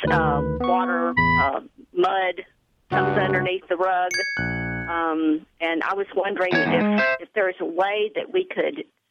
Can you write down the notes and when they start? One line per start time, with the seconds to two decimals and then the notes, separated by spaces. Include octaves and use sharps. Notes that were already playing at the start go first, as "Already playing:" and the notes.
0.05 D2 D#3 B4
0.60 B3 C#6
1.17 A1 E2 B5
2.92 C#2 G2 F#4 F#5
4.11 G#6 C#7
4.37 A#1 F#6
6.52 E2 C#5
6.65 E2 G#2
6.81 G#3
6.98 C5 E5